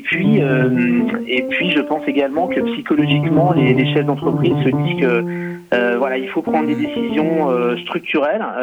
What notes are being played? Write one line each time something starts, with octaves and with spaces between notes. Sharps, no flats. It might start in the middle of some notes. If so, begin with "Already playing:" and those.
E3
D3
D3
D3
C3
F3
F3
A3
A#3
C4
C4
D4
C4
C4
A#3
D3
D3
E3
D3
E3
D3
C3
D3
E3
D3
C3
D3
C3
D3
F3
F3
G3
A#3
D4
A#3
A3
F3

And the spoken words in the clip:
puis, et puis, je pense également que psychologiquement, les, les chefs d'entreprise se disent que voilà, il faut prendre des décisions structurelles,